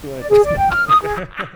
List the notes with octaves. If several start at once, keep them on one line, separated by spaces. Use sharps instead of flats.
D5
G#4
D5
G5
F6
D#6
G#4